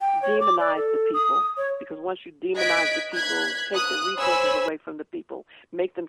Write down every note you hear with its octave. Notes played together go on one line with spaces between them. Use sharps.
G5
C#5
D6
D5
A4
D#6
C#5
D#5 F#6 G#6 B6 D7
F#6 G#6 B6
D#6 F#6
C5 C#5 G#5 B5 E6